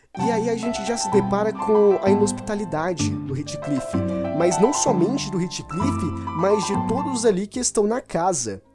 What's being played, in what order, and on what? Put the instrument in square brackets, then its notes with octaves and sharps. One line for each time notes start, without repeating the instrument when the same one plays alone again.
[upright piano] G5
[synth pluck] C3 F#3 C4 [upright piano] F#5 A5
[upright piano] E5
F#5
G5
A5
[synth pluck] B2 G3 C4 [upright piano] G5 B5
[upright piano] D6
A5 C6
G5 B5
E5 G5
[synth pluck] A2 G3 B3 [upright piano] F#5 A5
[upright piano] C5
C5
[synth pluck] G2 D3 A3 D4
[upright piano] D5
C5 E5
C5 E5
[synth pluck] G2 F#3 C4 E4 [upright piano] D5
[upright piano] D5
E5 G5
E5 G5
F#5 A5
G5 B5
A5 C6
[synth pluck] D3 G3 D4
[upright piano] E6
[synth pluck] F#2 E3 A3 C4 E4 [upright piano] B5 D6
[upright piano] B5 D6
B5 D6
A5 C6
G5 B5
[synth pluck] A2 F#3 B3 [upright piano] A5 C6
[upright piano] A5 C6